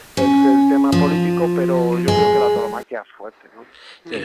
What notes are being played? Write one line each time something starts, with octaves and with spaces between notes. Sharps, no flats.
C#4
F3
G#3